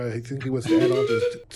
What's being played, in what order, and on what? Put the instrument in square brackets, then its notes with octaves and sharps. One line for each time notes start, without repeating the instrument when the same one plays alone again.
[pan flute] E4
F#4
G#4
A#4
B4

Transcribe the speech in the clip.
I think he wants to add on to